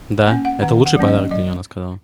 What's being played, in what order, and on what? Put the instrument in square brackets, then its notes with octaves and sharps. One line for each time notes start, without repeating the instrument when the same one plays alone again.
[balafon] A#3 C#4 G#5
F#5
D#3 F#5
F#5
F#3 A#3 C#4
D#5
F#3 D#5